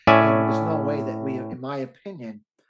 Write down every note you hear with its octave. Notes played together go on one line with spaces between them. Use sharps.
A2 C#4 D5 E5 G#5